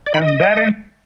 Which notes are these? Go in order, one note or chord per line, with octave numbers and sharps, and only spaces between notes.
D5
B5
D#5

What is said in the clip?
and that in,